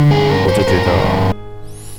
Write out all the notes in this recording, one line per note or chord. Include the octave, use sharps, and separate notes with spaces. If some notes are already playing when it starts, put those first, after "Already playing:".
Already playing: D3
G2 G#4
G2 A#4
G2 C5
C5
G2 A#4
G2
G2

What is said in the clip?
我就觉得